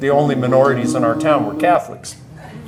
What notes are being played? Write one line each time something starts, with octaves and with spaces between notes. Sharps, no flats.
B2
A2
A#2
B2
D#3
D#3
D3
D#3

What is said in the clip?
the only minorities in our town were Catholics.